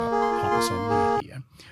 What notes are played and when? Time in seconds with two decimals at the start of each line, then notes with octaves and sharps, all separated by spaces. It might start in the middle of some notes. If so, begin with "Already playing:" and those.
Already playing: A#3
0.11 G#4
0.22 C6
0.31 F4
0.51 A#3 C6
0.70 A#3
0.90 G#4